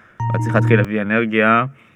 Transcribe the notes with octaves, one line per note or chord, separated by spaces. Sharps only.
A#2 A#5
D#4
A#2